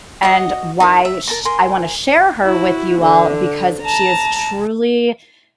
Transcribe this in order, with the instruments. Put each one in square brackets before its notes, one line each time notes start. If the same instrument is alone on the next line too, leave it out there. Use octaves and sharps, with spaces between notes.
[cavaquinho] F#4 C#5 D#5 F#5
D#4 E4 A#4
E5
A#4 A5 A#5
A#4 G#5 C6
[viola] E4 F#4
D3
A5 A#5